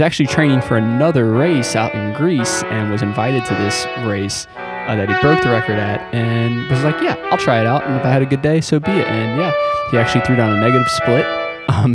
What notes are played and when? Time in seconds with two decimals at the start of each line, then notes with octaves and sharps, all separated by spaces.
0.24 G2 D3 F#3 C#4
1.31 F#2 E3 D4
2.39 A2 F#3 E4
2.93 F#4
3.46 A2 E3
4.54 B2 F#3 G4
5.08 F#4
5.62 A2 F#3
6.16 F#4
6.70 G2 E3
7.23 G4
7.76 F#2 C#3 F#3 F#4
8.84 G2 E3 A4
9.38 D5
9.91 B2 F#3 E5
10.46 E5
10.99 A2 E3 D5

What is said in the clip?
actually training for another race out in Greece and was invited to this race uh, that he broke the record at, and was like, "Yeah, I'll try it out, and if I had a good day, so be it." And yeah, he actually threw down a negative split. Um,